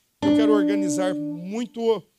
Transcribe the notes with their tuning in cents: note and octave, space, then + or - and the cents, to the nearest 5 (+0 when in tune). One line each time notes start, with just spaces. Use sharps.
D4 +10